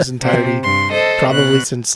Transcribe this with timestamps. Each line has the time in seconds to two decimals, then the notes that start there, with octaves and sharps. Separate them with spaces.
0.20 C3 C4
0.62 G2 C6
0.91 A4 C5 D#5
1.28 B2 F#6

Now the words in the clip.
its entirety probably since